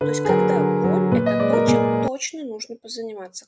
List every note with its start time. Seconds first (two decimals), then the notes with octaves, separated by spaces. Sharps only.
0.01 D3 B4
0.25 G#4
0.29 F#3 A#4
0.57 D3
0.84 F#3
1.12 A#2 B4
1.26 D#5
1.40 G#3 D5
1.53 A#4
1.68 A#2 G#4